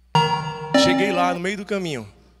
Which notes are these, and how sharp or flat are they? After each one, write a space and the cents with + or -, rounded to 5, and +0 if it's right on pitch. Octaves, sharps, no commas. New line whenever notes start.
D#3 +0 A#5 +20
C4 +35 D5 +0